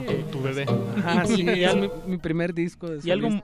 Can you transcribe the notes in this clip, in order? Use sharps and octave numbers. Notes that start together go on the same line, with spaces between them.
D#3 G#3
A#2 G3 A#3 D5
G#3
A4 B4 F5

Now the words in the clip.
sí. Tu bebé. El- Ajá, sí, Y es algo- mi, mi primer disco de Y algo